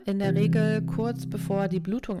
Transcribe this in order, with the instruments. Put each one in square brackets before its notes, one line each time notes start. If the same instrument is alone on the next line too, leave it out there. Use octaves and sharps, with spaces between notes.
[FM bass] C3 [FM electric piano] E3 G3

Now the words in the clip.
in der Regel kurz bevor die Blutung